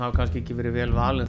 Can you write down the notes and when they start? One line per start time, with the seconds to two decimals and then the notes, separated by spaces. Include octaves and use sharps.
0.14 E2
0.87 C2 F#2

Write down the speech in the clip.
hafi kannski ekki verið vel valin,